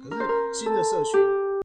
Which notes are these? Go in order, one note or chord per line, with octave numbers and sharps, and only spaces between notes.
A#4
C5
A#4
A4
G4